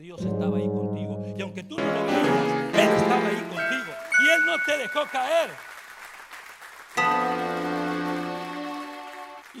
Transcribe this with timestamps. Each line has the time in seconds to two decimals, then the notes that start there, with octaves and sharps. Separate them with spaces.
0.18 G#2 F#3 G3 C5
1.78 E3 G#3 C#4 E4 F4
2.08 F#3 B3 C4 D4 G4
2.23 C#3 E3 A#3 G#4
2.73 F3 G#3 A3 E4 F4 G4
3.57 E5 F6 G6 C#7
4.12 F#6 C#7
6.97 F2 F3 B3 D4 F#4 A5 D#6 B6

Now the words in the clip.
Dios estaba ahí contigo. Y aunque tú no lo veías, Él estaba ahí contigo y Él no te dejó caer. Y